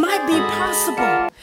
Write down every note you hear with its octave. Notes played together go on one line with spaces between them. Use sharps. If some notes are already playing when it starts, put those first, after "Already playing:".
G#4 C5 D5
G#3 F#4 A4 D#5 A5 B5 D#6
F4 A#4 D5 F#5 A5 F6